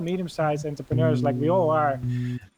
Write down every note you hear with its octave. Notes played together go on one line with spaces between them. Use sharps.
B2
B2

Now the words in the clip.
medium-sized entrepreneurs like we all are,